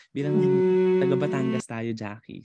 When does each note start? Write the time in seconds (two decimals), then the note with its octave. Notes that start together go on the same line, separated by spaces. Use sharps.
0.23 F#3
1.29 A3